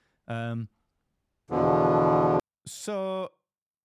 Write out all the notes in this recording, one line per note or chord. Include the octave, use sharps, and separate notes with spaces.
E2 B2 D3 F3